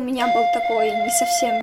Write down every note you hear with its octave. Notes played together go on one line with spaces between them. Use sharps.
F5